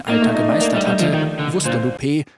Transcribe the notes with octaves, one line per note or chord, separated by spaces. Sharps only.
A#3 D#4
A3
D#4
D4
A#3
G3
G3
F3
D#3
D3
A#2 C5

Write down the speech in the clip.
Alter gemeistert hatte, wusste Loupé,